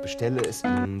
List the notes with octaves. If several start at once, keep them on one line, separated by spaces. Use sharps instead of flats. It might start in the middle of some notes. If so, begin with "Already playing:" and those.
Already playing: C#4
B3